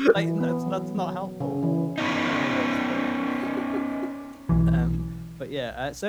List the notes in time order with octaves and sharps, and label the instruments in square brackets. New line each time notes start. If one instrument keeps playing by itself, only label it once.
[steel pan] E3
B3
F#3
F#3
C#3
E3
[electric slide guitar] B3 C#4 D#4
[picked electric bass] B1 E3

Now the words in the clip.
like that's that's not helpful. Oh, that's funny. Um, but yeah, uh, so